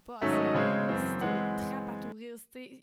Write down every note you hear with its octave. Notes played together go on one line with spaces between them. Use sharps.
G#2 D#3 F#3 A3 C#4 E5
D#5
D#5
C#3 G#3 C4 C#5
F#2 E3 C4
E3 G#3 C4 F#5